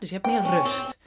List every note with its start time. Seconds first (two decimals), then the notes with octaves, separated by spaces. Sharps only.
0.24 G5
0.45 C#4
0.65 C4